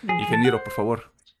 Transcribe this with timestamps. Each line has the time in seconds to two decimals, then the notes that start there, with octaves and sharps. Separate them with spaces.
0.09 G#4
0.21 G#4
0.33 A5
0.45 F#5
0.56 C5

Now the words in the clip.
ingeniero, por favor,